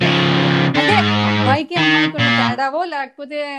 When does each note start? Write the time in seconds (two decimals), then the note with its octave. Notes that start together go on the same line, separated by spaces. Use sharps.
0.01 C#3 F3
0.75 D4 A4
0.90 G#2
1.77 D#3
2.19 A#2